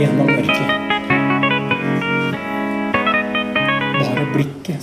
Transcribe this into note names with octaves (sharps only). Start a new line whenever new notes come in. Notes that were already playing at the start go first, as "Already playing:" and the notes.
Already playing: D#3 G#3 D#4
A#4
G#3 C#4 E4 D#5
D#5
G#4
C#3 G#3 C#4 E4 F#4
F#4
C#5
B4
C#3 F#3 A#3 D#4 B4
A#4
G#3 C#4 E4
G#3 B3 D#4 C#5
E5
D#5
D#5
C#3 G#3 D#4 D#5
C#5
B4
C#5
D#3 G#3 D#4 B4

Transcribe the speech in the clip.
gjennom mørket. Bare blikket